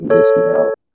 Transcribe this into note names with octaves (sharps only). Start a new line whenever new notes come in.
A4 C#5